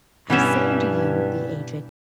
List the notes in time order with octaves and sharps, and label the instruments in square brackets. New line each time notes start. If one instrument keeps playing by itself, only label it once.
[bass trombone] G2 [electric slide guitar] B2 G4 E5 [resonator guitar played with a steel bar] E3 B3 C#4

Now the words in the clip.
I say unto you, the aged,